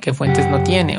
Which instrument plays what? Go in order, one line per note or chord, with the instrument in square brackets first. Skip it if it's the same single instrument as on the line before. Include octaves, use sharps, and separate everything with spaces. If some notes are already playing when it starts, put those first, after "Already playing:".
[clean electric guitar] F#2 G4 F#5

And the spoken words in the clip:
qué fuentes no tiene.